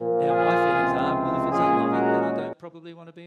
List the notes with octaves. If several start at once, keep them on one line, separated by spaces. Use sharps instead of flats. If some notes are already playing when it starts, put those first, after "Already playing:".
Already playing: A#2 F3 A#3
F4 G#4
C#2 C3 F3 C4
A#2 G#3 C#4 F4 G#4
F#4 A#4